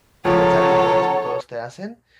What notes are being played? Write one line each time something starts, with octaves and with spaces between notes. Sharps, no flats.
C#2 F3 A4 C#5 F#5 A5 A#5